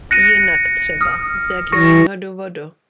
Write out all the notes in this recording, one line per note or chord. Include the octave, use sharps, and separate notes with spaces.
F#6 A#6 C#7 D#7
D#6 F6
E3 C#6 A#6 C#7